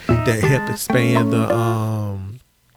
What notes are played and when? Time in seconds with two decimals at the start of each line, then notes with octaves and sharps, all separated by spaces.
0.09 E2 A#2 D#4 E5
0.43 D#3 G#3 G4 A5 C7
0.90 A3 C#4 G5
1.15 E5 A#5 C6
1.50 F4 D5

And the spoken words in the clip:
that helped expand the um